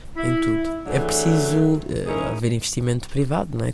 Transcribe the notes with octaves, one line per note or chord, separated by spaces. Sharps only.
E4
E3 F#3 A3 D4 G#4
C#4 D#4 E4 G#4 A#4